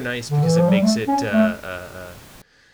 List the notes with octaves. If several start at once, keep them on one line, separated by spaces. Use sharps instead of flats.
D3
E3
F3
G3
A3
C#4
A3